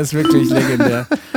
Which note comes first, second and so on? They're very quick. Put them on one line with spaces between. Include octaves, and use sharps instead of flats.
D#4 E4 C4 B3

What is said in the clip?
ist wirklich legendär.